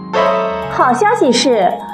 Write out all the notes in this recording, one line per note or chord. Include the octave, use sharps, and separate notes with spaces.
A4 C5 C#5 D#5 E5 B5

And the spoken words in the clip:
好消息是，